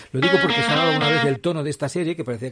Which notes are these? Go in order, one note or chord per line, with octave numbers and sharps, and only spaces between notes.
C#4
A#3
A#3
C4
A#3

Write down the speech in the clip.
Lo digo porque se ha hablado alguna vez del tono de esta serie, que parecía